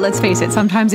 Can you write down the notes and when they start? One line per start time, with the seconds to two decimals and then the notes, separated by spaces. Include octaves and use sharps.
0.01 A#4
0.13 A#2 G#4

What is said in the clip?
Let's face it. Sometimes